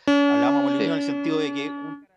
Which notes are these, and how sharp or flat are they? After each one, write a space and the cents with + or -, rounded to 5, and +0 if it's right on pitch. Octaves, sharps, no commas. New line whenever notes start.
C#4 +45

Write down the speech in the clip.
Hablábamos lo Sí. mismo en el sentido de que un,